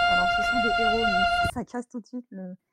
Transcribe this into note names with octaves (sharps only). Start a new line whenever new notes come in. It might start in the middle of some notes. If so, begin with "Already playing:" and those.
Already playing: F5
F5